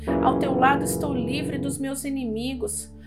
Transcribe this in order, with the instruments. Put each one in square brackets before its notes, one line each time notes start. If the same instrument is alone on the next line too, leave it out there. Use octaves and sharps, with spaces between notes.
[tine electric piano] F#2 A#2 C#3 E3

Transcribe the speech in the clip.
Ao teu lado estou livre dos meus inimigos.